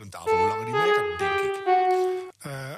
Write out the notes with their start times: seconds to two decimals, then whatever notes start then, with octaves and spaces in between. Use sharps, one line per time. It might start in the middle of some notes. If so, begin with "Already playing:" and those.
0.27 A4
0.74 G#4
1.20 G4
1.66 F#4